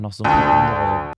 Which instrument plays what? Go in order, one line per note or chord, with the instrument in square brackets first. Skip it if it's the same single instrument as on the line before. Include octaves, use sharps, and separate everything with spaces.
[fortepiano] D2